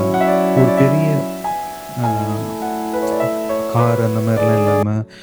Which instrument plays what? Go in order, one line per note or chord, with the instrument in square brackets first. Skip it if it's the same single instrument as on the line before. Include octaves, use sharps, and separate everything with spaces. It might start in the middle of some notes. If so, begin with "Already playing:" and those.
Already playing: [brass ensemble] F#3 C#4 E4 [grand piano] C#5
[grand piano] F#5
E5
D5
E5
D5
E5
G#5
[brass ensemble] A3 E4 A4 [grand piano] G#5
[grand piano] F#5
B4
C#5
D5
E5
C#5
B4
[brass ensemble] D3 G#3 D4 G#4 [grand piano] D5
[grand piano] D5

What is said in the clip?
ஒரு பெரிய கார் அந்த மாதிரிலாம் இல்லாமல்